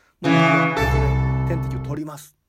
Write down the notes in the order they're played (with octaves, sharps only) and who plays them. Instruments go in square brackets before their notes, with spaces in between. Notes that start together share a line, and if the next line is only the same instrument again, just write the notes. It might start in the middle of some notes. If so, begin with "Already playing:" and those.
[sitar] C#3 E3
[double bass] C2 [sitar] A4